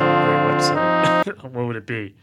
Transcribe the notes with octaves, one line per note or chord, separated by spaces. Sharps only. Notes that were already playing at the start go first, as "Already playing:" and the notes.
Already playing: D3 F3 C4 F4
F3 C4 D#4